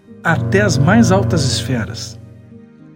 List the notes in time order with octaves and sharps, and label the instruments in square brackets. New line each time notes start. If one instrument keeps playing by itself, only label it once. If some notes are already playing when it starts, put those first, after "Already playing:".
[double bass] F#2 A#2